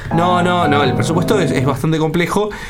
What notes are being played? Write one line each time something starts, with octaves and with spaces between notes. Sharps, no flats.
A2 G#5
A2
A2
G#2 F#5
D#3
G#2
C3
C3
E2